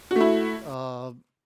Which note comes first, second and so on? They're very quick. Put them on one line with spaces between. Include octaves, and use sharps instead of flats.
F#4 A3 E4